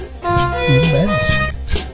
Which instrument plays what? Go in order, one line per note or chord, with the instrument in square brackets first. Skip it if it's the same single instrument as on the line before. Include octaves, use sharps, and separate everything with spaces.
[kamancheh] F4
B4
D#5